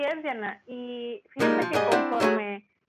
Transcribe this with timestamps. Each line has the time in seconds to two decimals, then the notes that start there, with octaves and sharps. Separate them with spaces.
1.40 F3 G3 G#3 A#3 D#4
1.62 F3
1.73 G#2 G3 G#4 D#5
1.92 C4 D4 E4 C5 D5 F#5
2.20 F#3 G3 A3 F#4 G#4